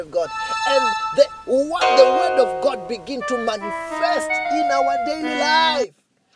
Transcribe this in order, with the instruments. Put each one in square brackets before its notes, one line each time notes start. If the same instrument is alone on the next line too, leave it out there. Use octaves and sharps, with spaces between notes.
[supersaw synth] A5 E6
[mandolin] F#4 A#4 C5 D#5
[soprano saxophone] D5
E4
D#4
F#5
F5
B3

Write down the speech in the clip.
of God, and the, what the Word of God begin to manifest in our daily life.